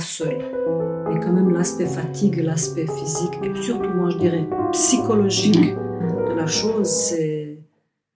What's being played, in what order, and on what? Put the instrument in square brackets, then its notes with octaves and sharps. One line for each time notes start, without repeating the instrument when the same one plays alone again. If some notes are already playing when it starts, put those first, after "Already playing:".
[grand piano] B4
C4 C5
B4
E3
A4
A3 G#4
G#4
C4 G4
C#3 F#4
C#3
C#3 G4
G#4
E3
G#4
G3 G4
F#4
G3 G4
G#2 F#4
F#4
G#2 F4
E4
F4
A2 F#4
F#3 G4
G4
B3 G#4
A#4
B4
F#3 A#4
A4
A#4
G#3 A#4
B4
G#3